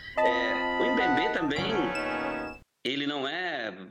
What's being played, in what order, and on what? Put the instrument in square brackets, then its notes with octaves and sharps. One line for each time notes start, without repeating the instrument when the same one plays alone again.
[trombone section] C4 F4 [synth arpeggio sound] D#5 A5 [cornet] B5
[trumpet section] B4 F#5
[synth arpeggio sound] G1 D7 [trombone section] D3 F3 F#3 [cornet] A3 [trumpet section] B3 C#4
[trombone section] D#2 A#2 D#4 [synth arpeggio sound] E7